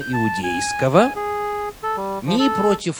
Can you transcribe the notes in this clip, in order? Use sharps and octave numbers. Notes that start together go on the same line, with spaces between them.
G6
A5
G#5
G#5
G#4
A4
G3
F3
A4